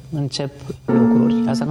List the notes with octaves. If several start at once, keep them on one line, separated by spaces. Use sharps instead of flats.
A#3 A4